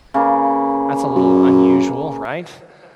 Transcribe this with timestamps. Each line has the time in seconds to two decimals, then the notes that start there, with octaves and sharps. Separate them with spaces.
0.14 C#3 A#3 B4
1.16 F#2